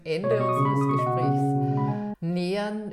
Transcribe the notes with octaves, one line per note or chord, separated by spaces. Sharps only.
B2 C#5
D#5
B2 C#6
D#6
C#3 C#6
B5
C#3
D#6
B2 C#6
D#5
B2 F#5
C#3 F#5
C#3
B2
G#3
B5
G#3 G#5